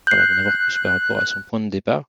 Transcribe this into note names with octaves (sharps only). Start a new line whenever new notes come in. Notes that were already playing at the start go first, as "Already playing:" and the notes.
F#6 G6 C7